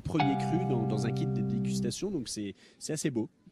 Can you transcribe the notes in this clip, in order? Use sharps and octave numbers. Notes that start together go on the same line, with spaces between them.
C2 C3 G3 F5 F#5 G#5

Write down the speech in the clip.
premiers crus dans, dans un kit de dégustation, donc c'est, c'est assez beau.